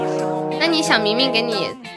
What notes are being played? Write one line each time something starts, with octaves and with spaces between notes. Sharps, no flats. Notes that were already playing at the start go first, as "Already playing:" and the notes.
Already playing: D#3 F#3
E3 G#3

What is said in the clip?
那你想明明给你